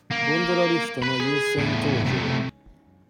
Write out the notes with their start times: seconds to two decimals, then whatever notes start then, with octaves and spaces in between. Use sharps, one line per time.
0.11 A#3
1.02 B4 B5
1.20 G#4
1.58 E2 A2
2.05 C3 A3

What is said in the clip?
ゴンドラリフトの優先登場。